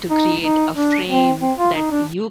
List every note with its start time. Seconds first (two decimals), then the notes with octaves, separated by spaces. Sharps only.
0.10 D#4
0.43 D#4
0.75 D4
1.09 C4
1.41 C4
1.58 F4
1.75 D#4
1.91 D4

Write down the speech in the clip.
to create a frame that you